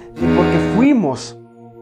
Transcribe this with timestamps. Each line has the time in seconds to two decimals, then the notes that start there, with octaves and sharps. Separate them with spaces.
0.19 E2 B3 D#4